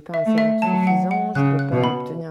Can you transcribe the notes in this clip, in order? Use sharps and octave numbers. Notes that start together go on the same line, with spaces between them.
E5
A3
E5
F#3 A5
F#5
F#5
C#3 F#6
F#6
B2
B5